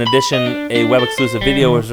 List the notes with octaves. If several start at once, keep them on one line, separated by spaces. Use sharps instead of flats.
B5
D#5
D4
D4
A4
C5
G3
D#3